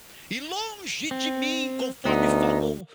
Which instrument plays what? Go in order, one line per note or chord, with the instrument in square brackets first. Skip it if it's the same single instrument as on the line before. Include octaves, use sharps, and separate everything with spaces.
[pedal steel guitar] C4
[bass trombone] D2 [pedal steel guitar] B3 D#4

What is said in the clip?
E longe de mim, conforme falou